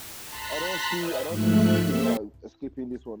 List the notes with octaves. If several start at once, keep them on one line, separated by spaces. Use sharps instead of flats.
A5 A#5 C6 F#6 B6
B4 C5 D#5 E5 G#5
G#2 F3 A3 E5 F#6
A#3 G4 A4 C5 E5